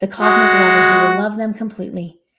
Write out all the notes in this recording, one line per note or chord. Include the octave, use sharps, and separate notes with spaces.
G#3 F#4